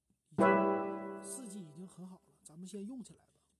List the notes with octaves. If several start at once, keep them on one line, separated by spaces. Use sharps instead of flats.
G3 E4 G4 B4 C#5 E5